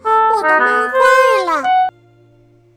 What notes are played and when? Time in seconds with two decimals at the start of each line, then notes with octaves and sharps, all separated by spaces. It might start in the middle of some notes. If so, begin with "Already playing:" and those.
0.06 A4
0.43 D#4
0.59 B3
0.93 C5
1.64 F#5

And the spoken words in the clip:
我都闷坏了。